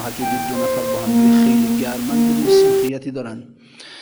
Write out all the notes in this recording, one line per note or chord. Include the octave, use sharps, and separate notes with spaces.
G5
C5
A#3
A#3
G4